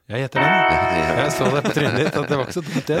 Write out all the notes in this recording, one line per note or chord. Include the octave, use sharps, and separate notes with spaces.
D#4 E4 F#4 A4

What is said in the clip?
Jeg gjetter den, jeg. Ja, jeg. Jeg så det på trynet ditt, at det var ikke så dumt, det.